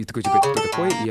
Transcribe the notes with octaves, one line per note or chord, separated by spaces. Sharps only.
G4
C#3
A4
A2
A#3